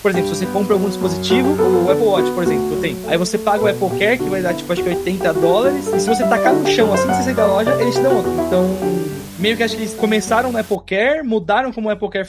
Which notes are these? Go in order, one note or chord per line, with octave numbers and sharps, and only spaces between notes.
G2 G4
B3
F#3
F#2
F#2 F#4
G4
B3 A4
A4
D3 A4
B3 F#4
D2 F#4
F#3
A3
A3
B4
B2 A4
B2 G4
D3 F#4
B3 E4
E2 F#4
G4
G3
G4
E3 F#4
G4
F#4
G2 F#4
A4
G2 G4
F#5
G3 E5
D5
E4
D3 F#4
G4
F#2 A4
C5
F#2 F#5
A3 D5
C3 D5
B4
B3 G4
F#4
E2 F#4
E4
F#3 F#4
D3 G4
G2
G2
A3
F#3 F#5
F#2